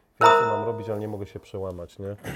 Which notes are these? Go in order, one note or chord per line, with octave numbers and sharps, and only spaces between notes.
A#4 C5 E5 A#5 B5 D#6